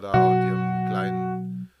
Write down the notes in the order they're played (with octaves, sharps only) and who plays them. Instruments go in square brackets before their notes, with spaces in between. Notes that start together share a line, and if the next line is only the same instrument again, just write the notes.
[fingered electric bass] B2 F#3 [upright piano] F#4